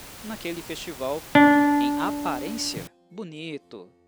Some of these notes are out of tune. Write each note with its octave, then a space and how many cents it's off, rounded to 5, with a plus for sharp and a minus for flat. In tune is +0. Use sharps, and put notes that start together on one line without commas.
D4 -20